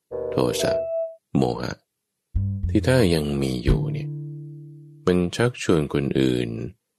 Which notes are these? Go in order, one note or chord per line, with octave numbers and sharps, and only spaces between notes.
D#2 B2
E5
G2
F2
D3 E4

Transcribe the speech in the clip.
โทสะโมหะที่ถ้ายังมีอยู่เนี่ยมันชักชวนคนอื่น